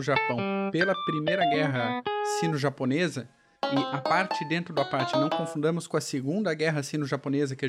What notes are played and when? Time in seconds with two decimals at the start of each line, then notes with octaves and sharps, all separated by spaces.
0.16 A4
0.38 G3
0.81 G6
0.94 D6
1.28 D5
1.41 F5
1.54 C#4
1.75 B3
2.07 G#4
3.63 C#4
3.76 C4
4.05 D#4
4.31 A5
4.77 F#4
5.00 F4
5.13 D#4
5.31 E3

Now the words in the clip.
Japão pela Primeira Guerra Sino-Japonesa, e a parte dentro da parte, não confundamos com a Segunda Guerra Sino-Japonesa, que a